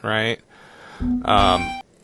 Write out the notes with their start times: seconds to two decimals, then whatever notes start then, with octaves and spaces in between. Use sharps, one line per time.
1.00 B3
1.38 E4 G5